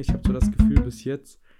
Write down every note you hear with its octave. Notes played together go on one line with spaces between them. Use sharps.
F#3
G3
G#3
A3
B3